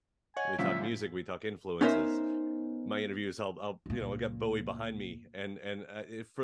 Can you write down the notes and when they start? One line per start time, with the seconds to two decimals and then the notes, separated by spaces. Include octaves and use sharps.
0.37 C#5 D#5 F#5 G#5 C#6
0.58 A#2 D3 F3 F#3 G#3 C#4 E5
1.81 B3 C#4 D#4 A#4 C5 E5
3.86 C#2 A#2